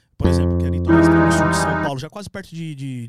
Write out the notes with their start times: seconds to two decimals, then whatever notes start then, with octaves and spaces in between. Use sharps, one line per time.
0.24 F2
0.88 E3 G3 G#3 D#4 E4